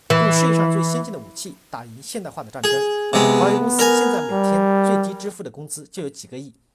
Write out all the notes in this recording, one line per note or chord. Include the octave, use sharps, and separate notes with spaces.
E3
G#4
C3 G#3 B3
A#4 G#5
G3